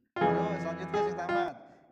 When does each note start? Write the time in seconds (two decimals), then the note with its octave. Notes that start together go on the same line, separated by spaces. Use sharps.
0.16 F4
0.21 F2 E3 G#4
0.94 G#4
1.29 F4